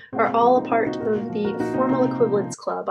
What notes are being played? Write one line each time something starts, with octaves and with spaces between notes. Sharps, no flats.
A#2 G#3 C4
A#2
F3
F3 C4 D#4
A#2 C4 D#4
A#2 D#4 F#4
A#2 F#4 A#4
A#2
F3
F3 F#4 A#4
A#2 D#4 F#4
A#2 C4 D#4
C3 C4 D#4
C3
F3
F3